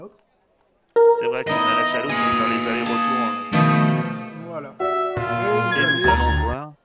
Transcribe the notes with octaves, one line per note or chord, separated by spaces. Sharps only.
A#4
B3 D#4 E4 D#5
A#3 G#4 G#5
G#4 A5
B2 D#3 F3 A3
F#4 D5 E5
A#2 F4
G#6
D2 A#5 A6